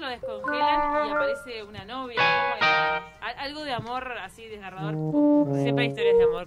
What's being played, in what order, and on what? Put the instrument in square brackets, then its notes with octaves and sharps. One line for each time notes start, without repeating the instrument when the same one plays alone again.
[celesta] C5
[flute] D4 [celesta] C6 F#6
[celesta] A5 A#5
C#5 F6
[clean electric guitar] B4 C#5 G#5
A#4 D#5 G5
[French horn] D#3
D4
C#3
A#4